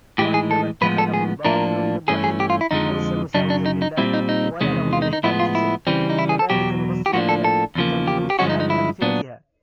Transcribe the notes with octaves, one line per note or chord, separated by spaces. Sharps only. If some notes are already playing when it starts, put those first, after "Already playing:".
A2 E3 G#3 G4
G#4
A4
A2 F3 G#3 B3 B4
A4
G#4
A2 F3 A#3 D4 A#4
G2 E3 A3 C#4 G#4
G#4
G4
F4
E4
F2 D3 F3 G#3 D#4
F#2 C#3 F#3 D4
D4
D#4
D#4
A#2 G3 C4 E4
D#4
D#4
E2 C3 D#3 G#3
F4
D#4
D#4
A2 F3 G#3 B3 E4
F4
E4
C#3 E3 G3 C4
D#4
E4
G#4
A4
E2 B2 F#3 G4
G4
A2 F3 A#3 D4 F#4
A4
A4
E2 C#3 F3 A#3
G4
G4
G2 D3 F3 G#3 C#4 F#4
D#4
D#4
E4
A#2 F#3 B3 D4